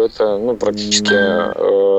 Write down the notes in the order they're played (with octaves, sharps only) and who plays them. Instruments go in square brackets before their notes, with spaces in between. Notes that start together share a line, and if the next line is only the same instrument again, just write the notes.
[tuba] G#2
[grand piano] G6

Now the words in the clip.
это ну, практически